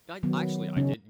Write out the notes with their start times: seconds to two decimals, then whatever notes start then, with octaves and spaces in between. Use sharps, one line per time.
0.23 D#3 F#3 B3
0.77 C#3 C#4 D#4